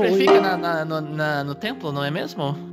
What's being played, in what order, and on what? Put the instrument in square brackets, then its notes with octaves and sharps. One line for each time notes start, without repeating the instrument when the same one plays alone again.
[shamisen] D#4 G4 F5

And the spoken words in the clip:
sempre e- fica na, na- no, na- no templo, não é mesmo?